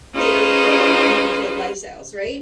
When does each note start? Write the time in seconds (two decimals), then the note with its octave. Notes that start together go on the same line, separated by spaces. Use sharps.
0.14 C#4 D#4 F4 G#4 B4 C5